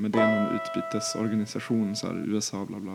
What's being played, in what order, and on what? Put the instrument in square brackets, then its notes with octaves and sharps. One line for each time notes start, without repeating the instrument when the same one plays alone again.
[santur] E5 B5